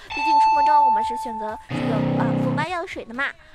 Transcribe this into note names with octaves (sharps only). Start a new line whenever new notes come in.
A5
B2 D#3